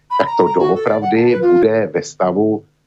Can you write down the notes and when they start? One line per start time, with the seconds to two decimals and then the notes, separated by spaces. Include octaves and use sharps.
0.10 B5
0.26 A#5
0.44 A#5
0.59 F#4
0.74 A4
0.87 D5
1.01 F#5
1.15 A5
1.30 B4
1.41 F4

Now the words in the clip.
tak to doopravdy bude ve stavu,